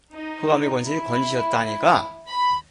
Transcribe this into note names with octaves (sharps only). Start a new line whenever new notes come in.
D#4
E4
B5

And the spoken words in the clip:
흑암의 권세에서 건지셨다니까